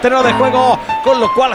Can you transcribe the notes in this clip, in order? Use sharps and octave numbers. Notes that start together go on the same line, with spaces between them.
A2 A3 C4 C6
A#5
A5
A#5
A5
A#5
C6